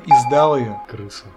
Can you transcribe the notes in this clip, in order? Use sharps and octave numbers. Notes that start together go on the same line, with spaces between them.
G#5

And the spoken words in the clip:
И сдал ее. Крыса.